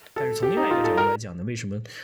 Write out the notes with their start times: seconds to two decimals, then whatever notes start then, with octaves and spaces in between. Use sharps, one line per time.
0.16 A4
0.43 G4
0.57 D#4
0.71 F4
0.84 A4
0.97 A#4